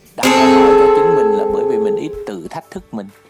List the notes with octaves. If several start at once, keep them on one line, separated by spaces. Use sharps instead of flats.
C4 G#4 A4